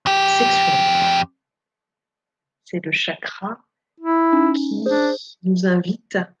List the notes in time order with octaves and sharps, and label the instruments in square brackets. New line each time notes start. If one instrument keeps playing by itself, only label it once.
[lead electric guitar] F2 G4
[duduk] E4
[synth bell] C#4 D#4
[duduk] D4 [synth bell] G#4 C5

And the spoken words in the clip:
sexuelle. C'est le chakra qui nous invite